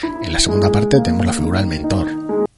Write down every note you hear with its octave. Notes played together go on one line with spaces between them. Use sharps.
E4
G#3
A#3
D#3
D#4
G#3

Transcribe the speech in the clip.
En la segunda parte tenemos la figura del mentor,